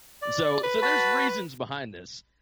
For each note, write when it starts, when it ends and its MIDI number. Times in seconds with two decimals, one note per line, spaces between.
0.22 0.61 74
0.63 1.40 71
0.82 1.27 66
0.82 1.27 81
0.82 1.27 83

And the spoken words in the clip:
So so there's reasons behind this.